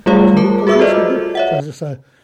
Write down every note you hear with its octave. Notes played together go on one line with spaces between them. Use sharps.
G3 A3 F4 G#4 C#5 F5
A#4 A5 D6
F#4 G#4 B4 E5 D6 E6
F4 A4 C5 D5 D#5
C#5 E5 F#5